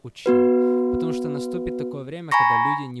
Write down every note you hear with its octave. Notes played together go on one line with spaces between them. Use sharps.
B3 F#4 B4
G#5 A#5 B5 C#6 A#6